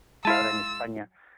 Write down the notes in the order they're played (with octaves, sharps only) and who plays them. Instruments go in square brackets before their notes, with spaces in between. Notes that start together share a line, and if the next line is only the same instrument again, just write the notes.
[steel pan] G#3 F5 [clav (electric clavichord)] E4 A5 [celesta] C6 A6 D#7 [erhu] E6